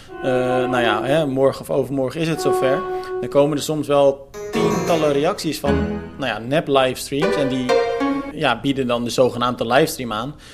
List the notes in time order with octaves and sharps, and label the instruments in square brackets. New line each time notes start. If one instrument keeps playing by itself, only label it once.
[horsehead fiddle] F4 F#4
F#4
[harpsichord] G#3
A#1 E2 C#3 E3 F#4
A#3 C4 F4
G3 F4 A4 B4 F#5
[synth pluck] E2 G#3 F#6
G4 B4 D5
A#4 C5 F5 D6
C#4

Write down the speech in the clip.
Uh, nou ja, hè, morgen of overmorgen is het zover. Dan komen er soms wel tientallen reacties van, nou ja, nep livestreams. En die ja, bieden dan de zogenaamde livestream aan.